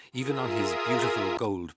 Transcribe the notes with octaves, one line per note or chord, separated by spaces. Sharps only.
F4 G#4 A#4 E5 D#6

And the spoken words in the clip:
even on his beautiful gold